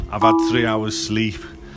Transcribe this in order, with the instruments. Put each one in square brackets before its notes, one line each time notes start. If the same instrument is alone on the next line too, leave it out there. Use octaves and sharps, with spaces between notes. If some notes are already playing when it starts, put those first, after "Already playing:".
[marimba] E4 G#5 B5 D6